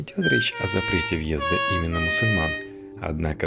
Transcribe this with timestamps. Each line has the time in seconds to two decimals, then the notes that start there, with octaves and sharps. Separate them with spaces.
0.22 G6
0.54 A#4
1.40 C#5
1.94 D#5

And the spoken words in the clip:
идет речь о запрете въезда именно мусульман, однако